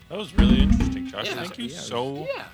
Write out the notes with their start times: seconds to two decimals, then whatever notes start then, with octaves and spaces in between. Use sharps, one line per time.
0.38 G#3
0.49 A#3
0.59 G#3
0.70 A#3
0.80 C4